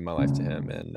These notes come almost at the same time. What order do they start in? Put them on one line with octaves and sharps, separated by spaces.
C#4 C#3 A3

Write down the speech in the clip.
my life to Him. And